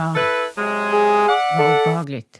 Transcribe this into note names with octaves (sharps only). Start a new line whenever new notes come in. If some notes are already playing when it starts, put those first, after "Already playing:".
E4 A4 B4
C3 F#3 G#3
G#4
D5 E5 F#5
A4